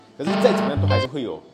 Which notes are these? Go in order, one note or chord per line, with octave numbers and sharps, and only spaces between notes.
G3 A3
G2
C5